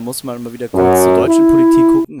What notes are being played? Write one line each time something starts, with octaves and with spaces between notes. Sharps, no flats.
F#2
E4